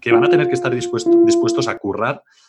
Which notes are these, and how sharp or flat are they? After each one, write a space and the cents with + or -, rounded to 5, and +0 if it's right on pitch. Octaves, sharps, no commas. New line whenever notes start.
F4 +15
F4 -45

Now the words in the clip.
que van a tener que estar dispuestos a currar